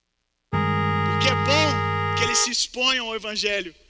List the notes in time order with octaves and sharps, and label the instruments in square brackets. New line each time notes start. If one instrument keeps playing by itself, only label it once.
[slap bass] G2 D#3 G#3 [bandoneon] G#4 A#4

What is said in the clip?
porque é bom que eles se exponham ao Evangelho,